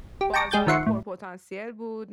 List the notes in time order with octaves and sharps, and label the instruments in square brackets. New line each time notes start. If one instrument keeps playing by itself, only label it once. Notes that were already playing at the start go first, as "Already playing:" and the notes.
[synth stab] G4
G5 A5 A#5 C#6 D6 A#6
G#3 G#4 G5 G6 A6
D#3 F3 E5 F#5 C6 C#6
A2